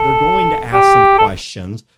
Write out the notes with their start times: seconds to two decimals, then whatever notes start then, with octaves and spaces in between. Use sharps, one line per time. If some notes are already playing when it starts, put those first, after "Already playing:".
Already playing: A4
0.73 G4
1.19 A4